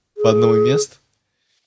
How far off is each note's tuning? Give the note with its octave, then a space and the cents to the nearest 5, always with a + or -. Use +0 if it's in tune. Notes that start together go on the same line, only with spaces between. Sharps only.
G#4 +20